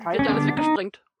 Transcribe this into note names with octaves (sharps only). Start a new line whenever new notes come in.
C#4
D3 G3 B3 D4
D#4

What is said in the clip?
Ja Qyburn- alles weggesprengt.